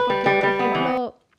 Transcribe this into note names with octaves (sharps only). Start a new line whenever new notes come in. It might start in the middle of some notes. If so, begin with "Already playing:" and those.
Already playing: B4
G3
G3
G3
B3
E3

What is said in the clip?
Porque, por ejemplo,